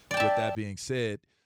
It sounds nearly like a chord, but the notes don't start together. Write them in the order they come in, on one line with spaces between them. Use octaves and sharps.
D5 G5 A5 E5